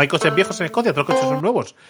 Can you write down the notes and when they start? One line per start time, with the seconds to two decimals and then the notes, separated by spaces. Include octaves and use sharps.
0.21 A3
1.11 C4